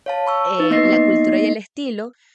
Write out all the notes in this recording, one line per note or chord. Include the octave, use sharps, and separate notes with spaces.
C#5 F5 A5
B5 C#6 E6
D#4 B4
A#3 B3 D#4 D#5 A#6 C7